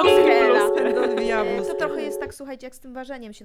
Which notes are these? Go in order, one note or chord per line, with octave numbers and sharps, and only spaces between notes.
F#4 G#4 A4 C#5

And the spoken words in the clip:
bluzkę Ela. E. To trochę jest tak, słuchajcie, jak z tym ważeniem się.